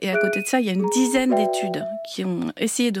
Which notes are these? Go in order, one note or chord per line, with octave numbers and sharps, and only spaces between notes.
G#4 E5 F#6 D7
D#7
G#4 A#5
F#4 B4 D5 E5 G5
E5